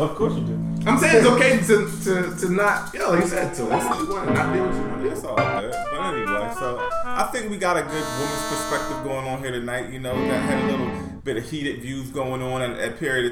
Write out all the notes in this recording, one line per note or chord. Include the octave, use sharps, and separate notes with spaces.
E3 F#3 A3 C#4
F3 F#5
F5 F#5 G#5 A5 B5
D6
G#2 C3 D#3
C2 D5 F5 D6 C7 D7
F5
D5
C#4
A4
D4
A#3
F#4
B4
E5
B3
A3 D#4
E2 G2 A3 C4 C#4 A4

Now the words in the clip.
of course you do. I'm saying it's okay to to, to not, yo, like you said, to want what you want and not deal what you want. It's all good. But anyway, so I think we got a good woman's perspective going on here tonight. You know, got had a little bit of heated views going on at a period